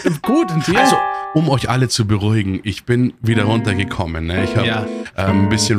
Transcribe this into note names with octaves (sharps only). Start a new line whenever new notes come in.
F#4
G4 C5 D5 G#5
C3 A#3
A3 B3 E4 F4 A#4 B4
G#2 G#3 A3 D4 A#5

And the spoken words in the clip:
gut, und dir? Also, um euch alle zu beruhigen, ich bin wieder runtergekommen. Ne? Ich habe Ja. ähm, ein bisschen